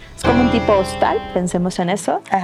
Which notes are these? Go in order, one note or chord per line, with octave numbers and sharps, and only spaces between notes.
E1 C#3 G3 C4 D4 E4 C5 G5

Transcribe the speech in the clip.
Es como un tipo hostal, pensemos en eso,